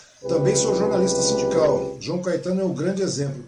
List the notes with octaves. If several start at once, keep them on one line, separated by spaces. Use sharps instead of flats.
C#2 C3 G4 B4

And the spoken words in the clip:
também sou jornalista sindical. João Caetano é um grande exemplo.